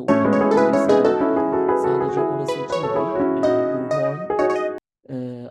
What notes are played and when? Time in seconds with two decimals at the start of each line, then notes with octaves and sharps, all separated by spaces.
0.08 A3 C#4 C#5
0.25 G#3 B3
0.33 C#5
0.41 E4 G#4
0.51 A4
0.57 E4 G#4 B4
0.72 C#4 E4 C#5
0.88 B3 D#4 G#4
1.04 D#4 F#4 A4
1.20 C#4 E4
1.36 E4 G#4
1.52 F#4 A4
1.68 G#4 B4
1.84 F#4 A4
2.00 G#4
2.09 F#4
2.17 E4 G#4
2.48 B4
2.70 B4 C#5
2.83 A4
2.95 E4 G#4
3.15 F#4
3.20 C#4 E4
3.43 D#4 F#4 D#5
3.91 D#5
4.30 G#4
4.39 D#4 F#4 C#5
4.50 C#5
4.56 D#5